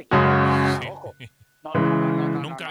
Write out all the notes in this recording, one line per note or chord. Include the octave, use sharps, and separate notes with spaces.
F#2 C#3 G#3 C#4 F#4
C#3 E3 G#3